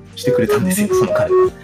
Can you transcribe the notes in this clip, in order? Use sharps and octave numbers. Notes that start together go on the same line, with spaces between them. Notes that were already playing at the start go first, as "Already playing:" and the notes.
B4
G#4
F#3
G#3
F#4
D#5
F#4